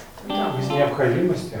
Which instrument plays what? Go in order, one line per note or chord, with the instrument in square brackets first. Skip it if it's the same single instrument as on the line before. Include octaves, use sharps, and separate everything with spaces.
[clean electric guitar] D4 G4
F4 A4